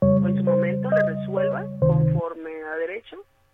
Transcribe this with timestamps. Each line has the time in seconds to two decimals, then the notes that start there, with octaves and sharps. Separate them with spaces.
0.02 F2 C#3 G3 C#5
0.47 C5
0.92 D#5
1.37 C#5
1.82 C#2 C3 D#3 C5